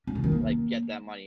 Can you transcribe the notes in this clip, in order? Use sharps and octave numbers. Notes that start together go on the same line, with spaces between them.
C#4
D3
D#3
A#3